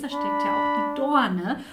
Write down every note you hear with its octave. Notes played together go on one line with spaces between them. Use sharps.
D4 B5